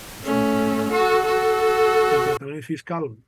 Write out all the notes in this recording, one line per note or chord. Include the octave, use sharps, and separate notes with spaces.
A3 C#4
F#4 A4
F#4 A4